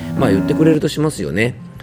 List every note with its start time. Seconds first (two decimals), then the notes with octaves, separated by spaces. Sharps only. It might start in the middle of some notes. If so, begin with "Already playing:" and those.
Already playing: E2
0.16 F#2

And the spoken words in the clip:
まあ言ってくれるとしますよね。